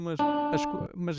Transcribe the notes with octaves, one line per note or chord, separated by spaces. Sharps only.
D4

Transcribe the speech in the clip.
mas mas